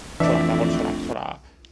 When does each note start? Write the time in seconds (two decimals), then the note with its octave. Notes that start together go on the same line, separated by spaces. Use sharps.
0.20 F2 E3 A3 C4 D4 D5 E5